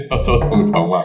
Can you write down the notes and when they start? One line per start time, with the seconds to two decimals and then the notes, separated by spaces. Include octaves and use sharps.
0.13 D1
0.27 F1
0.41 D3
0.54 G#3
0.73 E3